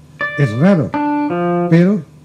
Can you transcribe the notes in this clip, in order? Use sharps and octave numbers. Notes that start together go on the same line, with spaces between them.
D5
D4
F3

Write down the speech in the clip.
Es raro, pero